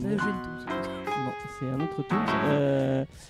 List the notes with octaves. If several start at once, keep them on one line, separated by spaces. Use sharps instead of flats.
B2 C6 F#6
F#2 E4 C5
G#4 G#5
G4
E2 A2 G#3 C#6 E6
F#2 A2 G#3 E5 C#6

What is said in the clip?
pas Eugène Tooms, en tout cas. Non, c'est un autre Tooms. euh,